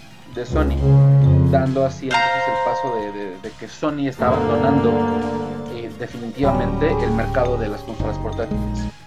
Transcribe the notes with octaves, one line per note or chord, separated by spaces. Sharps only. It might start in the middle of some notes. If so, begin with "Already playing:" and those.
C#2
C#3
F2
C5 F5 A#5
D2 G2 D3 A#3
D1 F#3 G3 C#4
G4 G#4
F#1 D#4
A#1 G#3